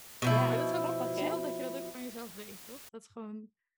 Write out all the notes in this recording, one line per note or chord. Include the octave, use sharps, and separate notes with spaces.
B2 F3 E4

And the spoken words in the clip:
Ja, Ja, maar dat is ook grappig, hè? chill dat je dat ook van jezelf weet, toch? Dat is gewoon...